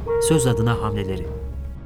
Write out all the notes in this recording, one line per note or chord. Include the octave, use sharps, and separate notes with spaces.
A4 A#4 A#5 C#6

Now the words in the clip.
söz adına hamleleri.